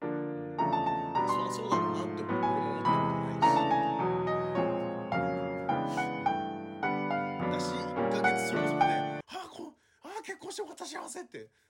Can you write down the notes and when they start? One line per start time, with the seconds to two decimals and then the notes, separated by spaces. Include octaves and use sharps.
0.02 D3 F3 A#3 D4
0.58 E2 C#3 F3 A3 D4 A#5
0.73 A5
0.86 A5
1.15 B2 G3 B3 D4 A#5
1.29 C6
1.72 G#2 F3 A3 C6
2.29 A2 F#3 B3
2.43 G#5
2.85 E2 C3 E3 G#3 B5
3.42 C#3 E3 A3 D4 A#5
3.56 A5
3.71 G#5
3.99 E2 B2 F#3
4.27 D#5
4.55 A#2 F3 G#3 C4 C#5
5.12 F2 C#3 F#3 A#3 C#4 F5
5.69 C#3 E3 G#3 B3 D4 G5
5.97 F#5
6.26 G2 E3 A3 G5
6.82 D3 G3 B3 D4 F#5
7.11 F5
7.39 F2 D3 F#3 B3 D4
7.96 A#2 G3 A#3 C#4
8.24 F#5
8.53 D3 F3 A3 D4
8.81 G5